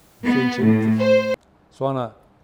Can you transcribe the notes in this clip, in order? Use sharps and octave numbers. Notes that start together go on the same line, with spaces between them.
B3
A2
C5